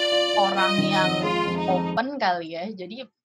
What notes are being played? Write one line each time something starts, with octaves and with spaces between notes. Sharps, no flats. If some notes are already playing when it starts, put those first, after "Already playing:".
Already playing: F4 D5
F4
F4
F4 D#5
D#3
D#5
F2
G#3 F4
F2
D#4
F2